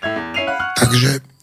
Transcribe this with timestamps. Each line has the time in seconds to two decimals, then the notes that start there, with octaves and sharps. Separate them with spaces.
0.02 A2 E5 G#6 F7
0.16 E2
0.34 C#4 E4 C7 D#7 F7
0.47 F5 F#5 B5 F#6
0.59 F#5 C#6 F6 F#6
0.86 D#6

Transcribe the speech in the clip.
Takže